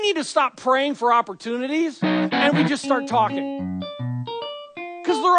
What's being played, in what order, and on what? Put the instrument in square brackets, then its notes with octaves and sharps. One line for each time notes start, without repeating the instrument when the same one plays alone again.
[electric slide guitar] F#3 D#4 C#5 D#5
A#3 C#4 B4 D5 F#5 G#5
E3 F3 D#4 B4
[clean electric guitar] C#4
A#2
C#4
F#2
D5
B2
A#4
D5
F4
A4